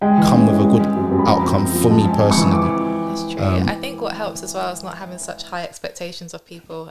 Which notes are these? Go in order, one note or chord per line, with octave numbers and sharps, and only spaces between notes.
G#3 G5
E3
C#4
G#3
G#3
G#3
F#2
F#2
B5
F3 A#5
C4
F3
F3
G#3 A5
C4
G#5
G#3
C#6
E3
C4 D6